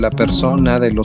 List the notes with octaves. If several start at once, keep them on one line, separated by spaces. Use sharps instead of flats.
C#3
C#4
F#3
F3